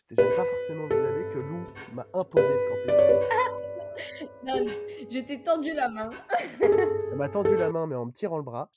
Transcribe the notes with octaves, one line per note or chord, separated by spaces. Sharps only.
B4
A4
B4
D5
C#5
B4
G#4
G#4
A4
A4